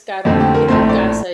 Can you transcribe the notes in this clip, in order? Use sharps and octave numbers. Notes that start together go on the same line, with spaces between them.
F2 D3 F3 A3 C4 D#4
G4
A#4
A#1 A2 A3 C4 C5
D5